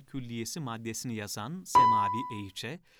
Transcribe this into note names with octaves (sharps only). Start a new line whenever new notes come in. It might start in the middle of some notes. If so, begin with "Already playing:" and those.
B5